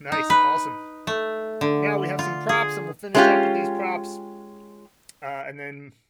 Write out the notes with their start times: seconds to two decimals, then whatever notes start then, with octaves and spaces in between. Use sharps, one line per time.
0.12 D#4
0.30 B4
1.07 A3
1.61 D3
2.19 F4
2.49 G#4
3.15 G#3 A3 C#4 E4 F4 G4